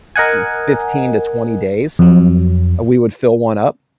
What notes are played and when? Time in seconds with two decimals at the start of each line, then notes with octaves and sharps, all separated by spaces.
0.16 A#4 D#5 F#5 G#5
1.99 F2 F#3